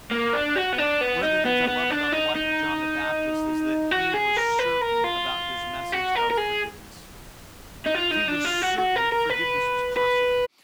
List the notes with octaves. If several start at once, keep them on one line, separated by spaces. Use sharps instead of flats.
A#3
D4
F#4
B3
D4
B3
D#4
B3
B3
D4
D#4
D#4
F#4
G#4
A#4
B4
A#4
F4
F#4
A#4
A#4
G#4
D#4
F4
D#4
D4
F4
F#4
F#4
A#4
A#4
B4
B4